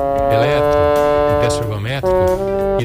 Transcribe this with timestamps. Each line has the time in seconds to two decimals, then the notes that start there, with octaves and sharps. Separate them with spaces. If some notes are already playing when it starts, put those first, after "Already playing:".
Already playing: C#3
0.44 D3
2.03 F#3
2.37 G3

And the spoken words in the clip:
eletro, um teste ergométrico e